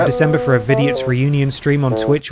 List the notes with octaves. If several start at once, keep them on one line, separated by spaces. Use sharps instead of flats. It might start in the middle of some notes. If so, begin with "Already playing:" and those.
Already playing: B3
A3
B3
C3
A2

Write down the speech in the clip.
of December for a Vidiots reunion stream on Twitch.